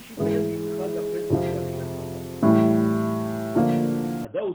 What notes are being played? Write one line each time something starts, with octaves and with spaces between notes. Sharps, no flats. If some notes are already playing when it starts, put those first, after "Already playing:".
G#2 E3 G#3
F2 C3 F3
A2 E3 G3
D3 F3 A#3